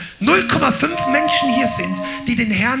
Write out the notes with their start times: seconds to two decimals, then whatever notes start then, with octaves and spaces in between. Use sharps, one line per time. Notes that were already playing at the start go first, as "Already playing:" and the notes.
0.25 A#3 C#5
0.88 D#5 F5 C6
1.80 C#4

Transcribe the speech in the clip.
0,5 Menschen hier sind, die den Herrn